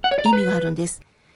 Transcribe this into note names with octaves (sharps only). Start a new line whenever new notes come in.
F#5
C#5
D5
A#5
B4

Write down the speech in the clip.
意味があるんです。